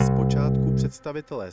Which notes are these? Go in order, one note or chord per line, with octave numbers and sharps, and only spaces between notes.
C2